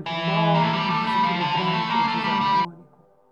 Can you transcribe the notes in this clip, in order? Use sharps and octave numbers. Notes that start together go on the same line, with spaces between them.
E3
A#3
A3
G3
A3
G3
F3
D3
E3
A3
A#3
A3
G3
G3